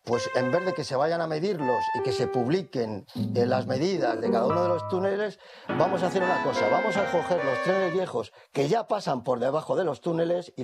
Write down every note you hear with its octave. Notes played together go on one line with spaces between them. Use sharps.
C5
A5
G4
A2 F3 G3 G#3 B3
D4 E4 F4
G3 A#3 F#4 G4 A#4 B4
G#2 D#5 B5 D6 E6
A#1 F2 G#3 B3 C#4 D4
E4 A5
F4 A#4 C5
F#2 C4 A#4 F5 G5
B4 C#5 D5